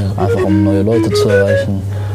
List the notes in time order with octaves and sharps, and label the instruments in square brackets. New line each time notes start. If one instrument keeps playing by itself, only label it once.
[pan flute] F#4
A#4
F#4
D#4
E4
G#4
B4
C#5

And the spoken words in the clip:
einfach um neue Leute zu erreichen.